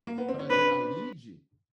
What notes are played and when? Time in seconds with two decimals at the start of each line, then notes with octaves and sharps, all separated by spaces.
0.07 A#3
0.18 B3
0.28 C4
0.39 C#4
0.50 C4 D4 B4